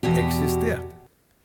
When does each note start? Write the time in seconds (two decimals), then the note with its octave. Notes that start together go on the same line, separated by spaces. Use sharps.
0.03 E2 B2 F#4 G4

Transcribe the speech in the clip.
eksistert.